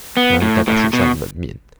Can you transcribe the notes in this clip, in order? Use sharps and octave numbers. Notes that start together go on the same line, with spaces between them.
B3
A2
A2
B2